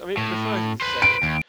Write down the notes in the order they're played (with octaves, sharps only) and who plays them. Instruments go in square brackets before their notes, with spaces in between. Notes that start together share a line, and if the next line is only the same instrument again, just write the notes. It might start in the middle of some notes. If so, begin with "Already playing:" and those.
[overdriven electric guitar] A2
B4 C5
[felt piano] D7
[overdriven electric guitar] D#2